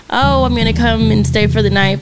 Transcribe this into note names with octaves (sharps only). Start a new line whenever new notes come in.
D#2 C#3 E3 G3
D#2 C#3 E3 G3
E2 C3 E3
E2 C3 E3
C#3